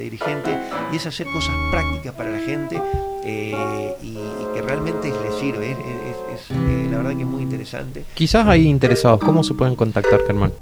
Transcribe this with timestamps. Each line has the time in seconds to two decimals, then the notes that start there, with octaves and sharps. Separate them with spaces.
0.21 F4 A4 B4 D5 E5
0.43 G#3 C4 E4 F#4
0.71 A#1 E3 C#4 D5 E6
1.25 D#2 C#4 C#6
2.16 E4
2.75 G4
3.52 C#4 F#4
4.16 G#2 F#3 A3 C5
6.50 C3 E3
8.45 C#2 F#2 C3
8.85 G4 A#4 D#5
9.21 G3 D#4 D6
10.04 G4 A4 B4 A#5 F#6